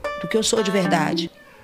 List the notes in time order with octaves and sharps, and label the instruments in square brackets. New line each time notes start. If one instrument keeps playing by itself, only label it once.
[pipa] D5
A3
[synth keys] F#3 D4 [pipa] G3
[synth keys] F3 E4 F4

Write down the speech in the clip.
do que eu sou de verdade.